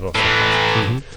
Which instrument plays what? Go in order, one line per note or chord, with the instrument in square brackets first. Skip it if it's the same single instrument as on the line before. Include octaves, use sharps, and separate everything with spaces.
[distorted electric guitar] A2 E3